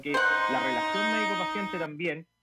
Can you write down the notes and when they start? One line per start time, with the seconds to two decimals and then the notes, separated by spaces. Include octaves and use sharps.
0.14 D#4 C5 F#5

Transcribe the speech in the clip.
que la relación médico-paciente también